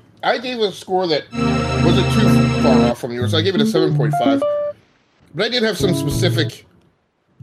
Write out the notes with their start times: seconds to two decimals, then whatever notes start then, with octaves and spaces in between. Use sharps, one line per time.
1.29 D#2 C3 A#3 E6
3.21 G#2
3.57 A3
3.75 F#4
3.91 D3
4.13 F5
4.26 C#4
4.42 D5
5.80 G#2 C#3 E4
6.11 A#2 E3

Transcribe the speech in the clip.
I gave a score that wasn't too far off from yours. I gave it a seven point five. But I did have some specific